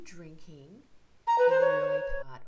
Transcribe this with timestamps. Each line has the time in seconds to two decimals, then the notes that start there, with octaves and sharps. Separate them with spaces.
1.27 A#5
1.38 B4
1.50 C5
1.61 C#5